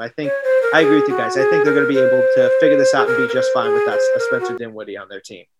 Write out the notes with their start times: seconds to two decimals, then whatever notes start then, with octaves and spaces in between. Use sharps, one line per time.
0.24 C#5
0.44 C5
0.62 A#4
0.77 A#4
0.81 G#4
1.09 F#4
1.38 G#4
1.65 A#4
1.93 C5
2.96 G#4
3.06 A#4
3.29 A#4
3.35 C5
3.63 G#4
3.91 C5
4.19 A#4
4.40 F#4